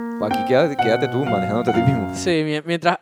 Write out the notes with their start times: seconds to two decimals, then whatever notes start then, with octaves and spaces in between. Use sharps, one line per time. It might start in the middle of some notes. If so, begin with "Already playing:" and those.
Already playing: A#3
0.31 C4 G5
0.79 B2 F#5
1.26 F#3 F5
1.68 F#5
1.73 F#2 F5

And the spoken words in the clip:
aquí quédate, quédate tú manejándote a ti mismo. Sí, mi- mientras.